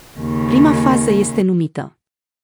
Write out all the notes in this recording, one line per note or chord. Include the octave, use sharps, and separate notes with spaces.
D#2 C#3